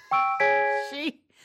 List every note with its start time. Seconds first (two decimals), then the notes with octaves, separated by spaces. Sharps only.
0.11 G5 C#6 E6 D7
0.40 G#4 C#5 G#5 G#6 B6 D7